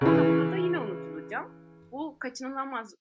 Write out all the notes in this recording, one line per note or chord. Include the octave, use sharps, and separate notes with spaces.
C#3 E3